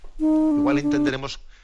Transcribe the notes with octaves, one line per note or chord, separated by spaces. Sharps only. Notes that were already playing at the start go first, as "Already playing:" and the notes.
D#4
D4
D4